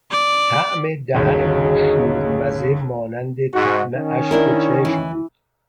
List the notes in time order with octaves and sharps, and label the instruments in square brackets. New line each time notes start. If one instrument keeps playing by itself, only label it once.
[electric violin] D5
[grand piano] G1 D#2 [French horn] C#3 [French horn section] D#4 F#4 G#4
[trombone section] G#2 F#4
D#3 C#4
[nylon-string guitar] D4 E4 A#4
E3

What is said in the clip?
طعم دهن او شورمزه مانند طعم اشک چشم بود.